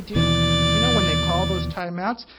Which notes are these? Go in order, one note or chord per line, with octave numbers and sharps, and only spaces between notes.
D#2 B2 E3 D5 A6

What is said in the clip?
do? You know, when they call those timeouts,